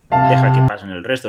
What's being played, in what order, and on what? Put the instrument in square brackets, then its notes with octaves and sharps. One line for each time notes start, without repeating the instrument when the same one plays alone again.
[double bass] C3 [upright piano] F5 A5